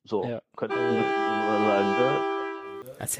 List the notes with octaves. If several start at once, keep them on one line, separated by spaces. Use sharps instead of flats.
E4 G4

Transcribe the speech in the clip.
so ja, könnte also, man sagen. Ne? Als